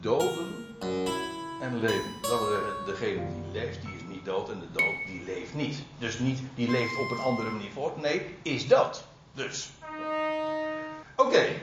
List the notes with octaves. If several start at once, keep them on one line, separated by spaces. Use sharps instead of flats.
A#4
F#2
E4
B5
C#5
F#2 C3 D#3 G3 F4
E6 C#7
C#7
C6
D#4